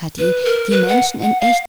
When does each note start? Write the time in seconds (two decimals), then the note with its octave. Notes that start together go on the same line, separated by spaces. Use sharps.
0.19 B4
0.45 A#4
0.71 B4
0.88 F#5
1.23 F#5
1.41 F5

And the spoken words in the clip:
hat, die, die Menschen in echt